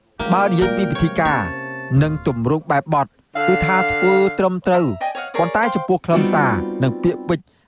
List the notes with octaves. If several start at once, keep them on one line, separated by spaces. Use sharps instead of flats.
F#1 G#3 A#3 G4
A#2 F#3 G#3 A#4 G5
C3 C#5
C#4 E4 C#5 A5
D1 F4
D3 F5
E5 A#5
D5 D#5 G5 G#5
C#5 D#5 F5 F#5
G#4 A#4 C#5 D5
C5 F5 G5 C6
G3 B3 C4 D#4 F4 F#4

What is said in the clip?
បើនិយាយពីវិធីការនិងទម្រង់បែបបទគឺថាធ្វើត្រឹមត្រូវប៉ុន្តែចំពោះខ្លឹមសារនិងពាក្យពេចន៍